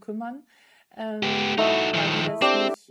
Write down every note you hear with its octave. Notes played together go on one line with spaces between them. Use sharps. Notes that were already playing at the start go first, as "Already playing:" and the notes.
B3 G4
A3 D#4 E4 F#4 D#5
D#3 F3
C4 D4 G4 G5